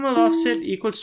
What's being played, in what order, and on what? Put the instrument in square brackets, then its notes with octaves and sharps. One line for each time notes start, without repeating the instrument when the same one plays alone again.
[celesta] E4